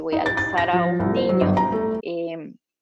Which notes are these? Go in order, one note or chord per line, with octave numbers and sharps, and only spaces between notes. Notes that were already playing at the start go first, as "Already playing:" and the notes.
D#4
A6
A6
A#6
F3
C2
C5
F#3
G1
A#5
A3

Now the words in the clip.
voy a alzar a un niño, em,